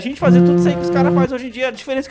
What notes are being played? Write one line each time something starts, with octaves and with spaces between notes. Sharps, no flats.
F3
F3